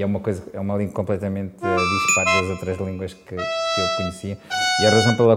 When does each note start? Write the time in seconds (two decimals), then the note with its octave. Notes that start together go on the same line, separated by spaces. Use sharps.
1.62 F4
1.77 D6 E6
2.09 D#7
2.26 E5 C6 E6
3.38 E5
4.51 F#5